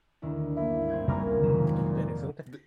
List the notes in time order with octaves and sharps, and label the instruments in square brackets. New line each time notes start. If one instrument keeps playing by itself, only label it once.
[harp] D2 D#3 E4
[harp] A#3 [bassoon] E4
[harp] C4 G6 G#6
[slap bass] G2 C#3 G3 [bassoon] A#2 [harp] A#4 A#5 F6
[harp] F1 D#5 E7 [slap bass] D#3 F#3 G#3